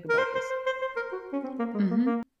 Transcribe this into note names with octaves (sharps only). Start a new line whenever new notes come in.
A#4
C5
C5
C5
C5
C5
A#4
F#4
C#4
C4
A#3
G#3
A#3
A#3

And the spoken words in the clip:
gebaut ist. Mhm.